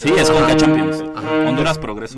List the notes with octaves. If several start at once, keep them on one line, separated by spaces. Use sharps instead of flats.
D#3
D#3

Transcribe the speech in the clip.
Sí, es Ajá. Conca Champions. Sí. Ajá. Honduras Progreso.